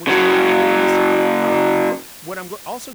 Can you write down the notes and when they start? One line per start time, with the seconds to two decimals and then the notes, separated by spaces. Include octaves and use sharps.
0.07 C#3 F#3